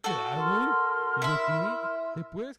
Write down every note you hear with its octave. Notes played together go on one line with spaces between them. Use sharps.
F#4 A4
A#4 C6 F6
E4 E5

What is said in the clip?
quedar, güey? ¿Y yo qué? ¿Te puedes